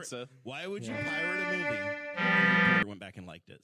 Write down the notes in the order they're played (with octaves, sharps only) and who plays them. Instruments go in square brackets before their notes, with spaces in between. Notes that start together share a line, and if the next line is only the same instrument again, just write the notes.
[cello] D4
[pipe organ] F3 G3 [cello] B3 G4